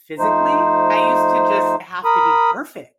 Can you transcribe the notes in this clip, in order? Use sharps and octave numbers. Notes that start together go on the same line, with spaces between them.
F3 A3 D#4 C5
A#4 B5 D#6